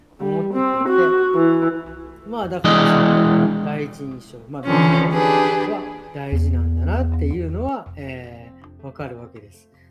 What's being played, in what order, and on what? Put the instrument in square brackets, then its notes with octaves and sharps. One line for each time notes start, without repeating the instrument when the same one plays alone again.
[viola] G3
C4
F#4
E3
[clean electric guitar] E3 G#3 D4 D5 D#5
[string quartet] D3 E3 F3 C4 C#4
D4 G4 G#4 B4
[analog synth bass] E2